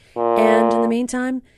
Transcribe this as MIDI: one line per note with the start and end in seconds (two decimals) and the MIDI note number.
0.17 0.88 46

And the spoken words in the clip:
And in the meantime,